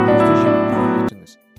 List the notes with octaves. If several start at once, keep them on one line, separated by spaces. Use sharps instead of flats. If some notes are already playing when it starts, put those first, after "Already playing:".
Already playing: A2 F#3 B3 F#4
D4
E4
D4
A2 F#3 B3